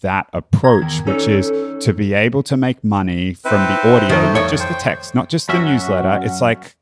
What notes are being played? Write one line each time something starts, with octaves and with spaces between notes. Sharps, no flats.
A#5 G#6
E2 D#3
C#4 D#4 A4 C#5
C4 D#4 E4 B4 C5
D#3 A3
F2 C#5
C5 G5
F#2 C#4 F#4 E5